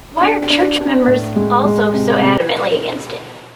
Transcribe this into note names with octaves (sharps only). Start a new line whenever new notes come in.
D4
D4
D4
A2
G#3
G#3
C3
C3